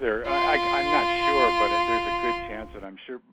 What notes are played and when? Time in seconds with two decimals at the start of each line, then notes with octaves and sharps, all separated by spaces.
0.27 F4 C6